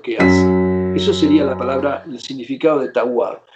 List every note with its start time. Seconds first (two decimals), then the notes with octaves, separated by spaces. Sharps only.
0.19 F#2 F#3 B6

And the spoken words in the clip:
que hace. Eso sería la palabra, el significado de Tawab.